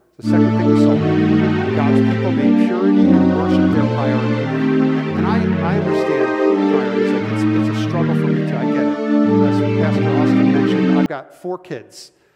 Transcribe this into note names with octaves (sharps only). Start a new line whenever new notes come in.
A2 A3 D4 A4
G2 D#3 A3 D#4 F#4
A2 A3 C4 G4
G3 A#3 D4
F#2 F#3 C4 D#4 F#4
A#2 A3 D4 A4 C5
D#3 A3 C4 G4
F#2 D#3 F#3 A3
A3 D#4 G4 C5 D#5
G3 A#3 D4 A4
A2 A3 D#4
D#3 G3 A#3
A3 D4 A4
A2 G3 D4 A4
A#2 G3 C4 D#4 G4
F#3 C4 D#4 A4